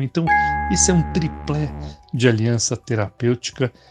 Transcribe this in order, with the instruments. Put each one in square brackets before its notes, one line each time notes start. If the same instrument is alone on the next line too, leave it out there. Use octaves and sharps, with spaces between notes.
[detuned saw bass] D2 [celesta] G#5 G#6 C7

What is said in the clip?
Então, esse é um triplé de aliança terapêutica